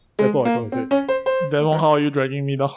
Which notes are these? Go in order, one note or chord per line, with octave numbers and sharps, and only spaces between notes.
G#3
A#3
C4
C#4
C5
C5